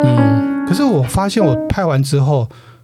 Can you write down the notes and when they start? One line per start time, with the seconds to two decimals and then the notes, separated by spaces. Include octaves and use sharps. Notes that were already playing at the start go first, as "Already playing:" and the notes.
Already playing: D4
0.17 C#4
1.40 D#4